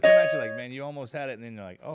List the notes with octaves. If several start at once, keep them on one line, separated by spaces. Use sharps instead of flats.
C#5 D#5